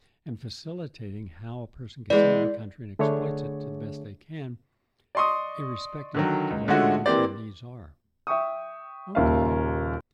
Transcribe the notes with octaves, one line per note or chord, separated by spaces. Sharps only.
E3 G#3 B3 D5
D3 A3 D4 G#4 C#5
D5 D#5 C6 C#6 D#6
D3 D#3 F#3
C#2
D3 G#3 A3 C#4 F4 F#4
E3 A#3 C4 G4 C5 D5
E5 G5 C#6 D#6
D#1 D#2 C#3 E5 F5